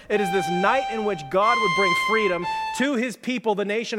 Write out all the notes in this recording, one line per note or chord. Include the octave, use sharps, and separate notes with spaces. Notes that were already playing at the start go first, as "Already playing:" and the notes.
G5
C6
A5